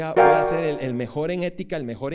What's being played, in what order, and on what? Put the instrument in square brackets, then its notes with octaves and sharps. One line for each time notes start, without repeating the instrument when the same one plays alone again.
[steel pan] F#4 A#4 D5 F5 G5 G#5